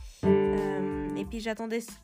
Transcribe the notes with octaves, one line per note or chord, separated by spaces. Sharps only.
D3 G3